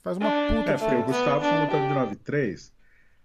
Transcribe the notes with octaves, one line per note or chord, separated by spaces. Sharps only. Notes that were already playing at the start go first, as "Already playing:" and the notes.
D4
A3
B3
D4
G4